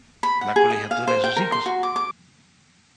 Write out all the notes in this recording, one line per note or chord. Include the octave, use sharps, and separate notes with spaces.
B5
F#5
G#4
D#5
F5
C5
G5
A#4
C6
F#4
D6
D6